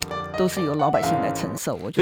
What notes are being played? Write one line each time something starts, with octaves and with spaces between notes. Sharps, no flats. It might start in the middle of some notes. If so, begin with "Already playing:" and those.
Already playing: F2 D3 G3 A#3
D5
D#5
D5
F#5
E5
G#1 G#2 E3 G#3 C#4 F5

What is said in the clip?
都是由老百姓来承受，我觉得。